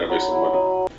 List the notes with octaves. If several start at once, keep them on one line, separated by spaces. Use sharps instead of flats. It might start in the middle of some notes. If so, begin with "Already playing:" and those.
F#3 B5
E4 F#5
F#3 D#5